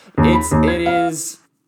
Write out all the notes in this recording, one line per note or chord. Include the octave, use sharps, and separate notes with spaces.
D#2
B5
D#2
G#6
F5